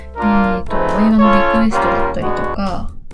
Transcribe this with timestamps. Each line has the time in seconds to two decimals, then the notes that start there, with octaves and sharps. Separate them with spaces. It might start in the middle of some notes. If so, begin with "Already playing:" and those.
0.16 A#3 D4 F4 A#4
0.68 A3 C4 D#4 G#4 B4
1.18 C#4 F4 A4 C#5
1.70 G3 A#3 C#4 F4 A#4
2.21 G#3 B3 D4 F#4